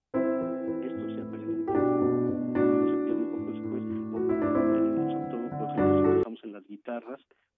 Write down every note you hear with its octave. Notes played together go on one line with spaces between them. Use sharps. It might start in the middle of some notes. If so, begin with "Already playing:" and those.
E3 C4 E4
E3
E3
A2
A2
E3
G4
B2 D4 F#4
B2
B2
A2 D4 F#4
E3
E3
A2
A2
A2
E3 F#4
E4
A2 D4
C4 E4
E3
D3
D3
D3
G2 D4 F#4
E3 F#4 A4